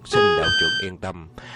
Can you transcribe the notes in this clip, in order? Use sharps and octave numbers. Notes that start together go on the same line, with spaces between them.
G#4
G6